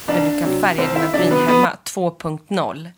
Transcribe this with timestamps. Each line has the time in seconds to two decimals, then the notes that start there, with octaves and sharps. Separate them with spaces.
0.08 C2 D4 D5
0.43 C3 F#3
0.78 C2 C4 C5
0.95 E4 E5
1.13 C3 F#3 D4 D5
1.31 B3 B4
1.48 B3 B4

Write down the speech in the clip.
Men du kan färga dina bryn hemma 2.0.